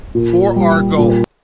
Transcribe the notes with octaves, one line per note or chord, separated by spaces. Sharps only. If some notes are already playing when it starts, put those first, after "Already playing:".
A#2
G3
A#2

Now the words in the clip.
for our goal.